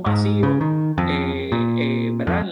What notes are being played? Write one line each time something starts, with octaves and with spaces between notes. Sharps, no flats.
G#2
C#3
D#3
F2
A#2
F2